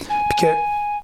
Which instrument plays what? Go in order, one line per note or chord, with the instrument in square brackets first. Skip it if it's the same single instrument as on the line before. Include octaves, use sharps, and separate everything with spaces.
[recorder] G#5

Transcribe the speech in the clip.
puis que